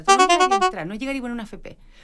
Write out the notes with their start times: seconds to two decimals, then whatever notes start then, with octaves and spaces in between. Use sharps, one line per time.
0.08 G4
0.19 F#4
0.29 F4
0.39 F#4
0.51 G4
0.61 F#4